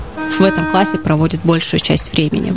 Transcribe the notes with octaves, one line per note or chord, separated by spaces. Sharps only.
D#4